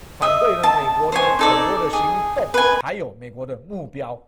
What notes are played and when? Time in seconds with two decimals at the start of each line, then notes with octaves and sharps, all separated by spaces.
0.22 D#5 E5
0.63 A5
1.12 C5 C#5 G#5
1.39 D#4 A4 D5
1.93 G#4
2.54 B4 G#5